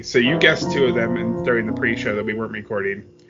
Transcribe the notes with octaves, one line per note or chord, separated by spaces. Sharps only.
D#2 G#2 E3
F#1 F3 A#5
F#2 B2
A4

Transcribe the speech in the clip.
So you guessed two of them and during the pre-show that we weren't recording.